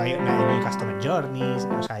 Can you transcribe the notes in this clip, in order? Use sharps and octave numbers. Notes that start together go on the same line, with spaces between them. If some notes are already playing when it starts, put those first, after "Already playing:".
Already playing: F3
G3
F3 A3
A3 C4
G3
G3
G3
G3 B3
G3 B3
F3 A3